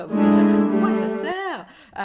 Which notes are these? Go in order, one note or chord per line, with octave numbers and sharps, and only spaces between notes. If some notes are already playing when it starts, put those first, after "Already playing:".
G#3 A3 D4 E4
G3 A3